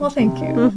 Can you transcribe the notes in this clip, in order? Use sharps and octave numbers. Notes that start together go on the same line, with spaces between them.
C3
D#4